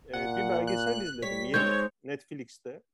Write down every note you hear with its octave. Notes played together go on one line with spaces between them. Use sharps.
A#2 F#5
F#6
G3 C#5 B6
G#3 C4 D#4 C#5 G6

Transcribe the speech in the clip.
Ee, bir belgesel izledim yeni Netflix'te.